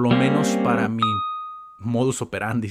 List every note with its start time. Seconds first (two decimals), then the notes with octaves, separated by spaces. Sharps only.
0.11 G3 A#3 C4 C#4
1.02 D#6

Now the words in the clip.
lo menos para mi modus operandi,